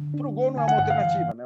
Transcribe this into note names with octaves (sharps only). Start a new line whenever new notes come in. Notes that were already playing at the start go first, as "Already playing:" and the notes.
Already playing: D3
D4
A3
D3 G#5
F#5
G2 F#5
F5
E3